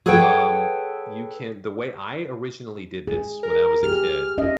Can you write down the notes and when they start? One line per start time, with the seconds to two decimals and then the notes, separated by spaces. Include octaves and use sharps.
0.06 G#4 A4 B4 C#5 F#5 G5
3.07 G#4
3.43 A#4
3.83 G4 G#4 F6
4.38 C#4 D#5 E5